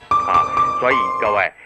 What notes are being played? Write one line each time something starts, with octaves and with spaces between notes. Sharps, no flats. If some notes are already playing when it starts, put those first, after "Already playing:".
D6
D6
D6
C6
C6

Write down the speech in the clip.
啊！所以各位